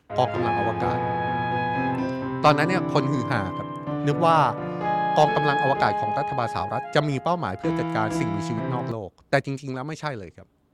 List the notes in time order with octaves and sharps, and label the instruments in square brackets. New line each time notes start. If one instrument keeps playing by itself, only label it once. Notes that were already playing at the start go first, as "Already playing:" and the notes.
[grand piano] G#2 G#3 [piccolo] F5
[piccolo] G#5
F5
[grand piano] F2 F3
[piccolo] G#5
[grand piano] A2 A3
[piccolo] G#5
[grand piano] B2 B3
B2 B3
B2 B3
C3 C4
[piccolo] A5
[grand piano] C3 C4 [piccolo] B5
[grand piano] C3 C4
D3 D4
E3 E4
[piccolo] C6
[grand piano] D3 D4
B2 B3
D3 D4
F3 F4
[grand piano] G#3 G#4 [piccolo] G#5
[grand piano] A3 A4
[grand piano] G#3 G#4 [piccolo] G#5
[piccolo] G#5
F5
E5
F5
[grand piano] E3 E4
E3 E4
[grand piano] C3 C4 [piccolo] E5
[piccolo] E5